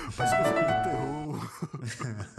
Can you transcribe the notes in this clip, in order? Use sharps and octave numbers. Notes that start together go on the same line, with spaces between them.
B2 F#5
E5
F#3 A3 E4 D5
E5
A2 F#5
A3 E4